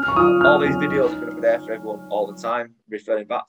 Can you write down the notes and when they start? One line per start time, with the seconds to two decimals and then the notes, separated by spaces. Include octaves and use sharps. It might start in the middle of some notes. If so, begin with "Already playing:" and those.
Already playing: C#4 F6
0.08 C#6
0.16 F4 D#6
0.41 C#4 F6
0.66 C#4
0.90 D#4